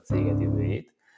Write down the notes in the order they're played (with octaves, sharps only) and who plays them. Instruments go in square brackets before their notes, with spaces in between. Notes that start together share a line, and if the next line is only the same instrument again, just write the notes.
[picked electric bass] C#2 C4 D4 [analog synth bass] G#2